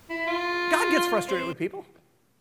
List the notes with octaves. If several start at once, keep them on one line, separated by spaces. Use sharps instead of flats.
E4
F4
C4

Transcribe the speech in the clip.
God gets frustrated with people.